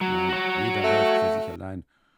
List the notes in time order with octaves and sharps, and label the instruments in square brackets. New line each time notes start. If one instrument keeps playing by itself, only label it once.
[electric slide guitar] F#3
F#4 C#5
[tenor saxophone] A3